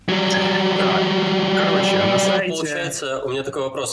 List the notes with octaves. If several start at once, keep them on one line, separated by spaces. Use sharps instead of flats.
F#3 G3